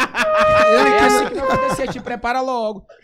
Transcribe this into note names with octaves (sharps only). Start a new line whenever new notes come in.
D#5
G#4
C5